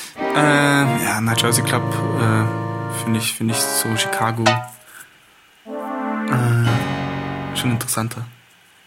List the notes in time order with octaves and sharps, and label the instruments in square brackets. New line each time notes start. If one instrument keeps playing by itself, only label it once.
[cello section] B3 C#4 D#4 E4 G4 A#4
D#3 A#3 F4 F5
[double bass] A2 [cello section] C#3 [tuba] E3 [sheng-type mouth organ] F4 A#4 D5
[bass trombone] C#3 [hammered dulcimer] G#3 E4 F#5 [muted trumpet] G4
[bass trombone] G3 [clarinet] G5
[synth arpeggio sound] D#5 F#5 A5 B5 D#6 F6
[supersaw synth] A3 C4 D4
[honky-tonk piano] F#1 C2 C#4 F#7